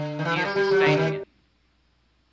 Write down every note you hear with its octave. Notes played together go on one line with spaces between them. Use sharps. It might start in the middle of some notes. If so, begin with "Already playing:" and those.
Already playing: D3
D#3
E3
F3
G3
G3
F#3
D3
D#3